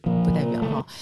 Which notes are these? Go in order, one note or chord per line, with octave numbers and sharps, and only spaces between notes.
A#2 F3
A3